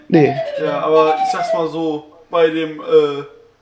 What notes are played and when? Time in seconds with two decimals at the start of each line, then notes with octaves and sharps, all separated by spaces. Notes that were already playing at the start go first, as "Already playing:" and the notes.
0.14 F#5
0.24 F5
0.35 E5
0.45 D5
0.55 C#5
0.66 D#5
0.96 A5
1.06 G5
1.17 G5
1.27 F#5
1.37 F5
1.47 E5